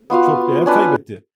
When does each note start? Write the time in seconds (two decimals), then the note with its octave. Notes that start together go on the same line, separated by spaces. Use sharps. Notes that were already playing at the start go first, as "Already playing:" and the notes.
0.10 B3 F4 F#4 F5
0.66 C#4 D4 B4